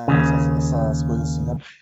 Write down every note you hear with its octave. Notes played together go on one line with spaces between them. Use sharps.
D#2 C#3